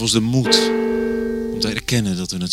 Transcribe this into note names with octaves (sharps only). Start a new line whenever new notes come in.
A#3 G4 A4 A#4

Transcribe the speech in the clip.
ons de moed om te erkennen dat we het